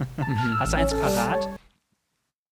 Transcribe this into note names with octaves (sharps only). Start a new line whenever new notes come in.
A5
F6
E6
A1
C#4
A4
G3
A5
C#5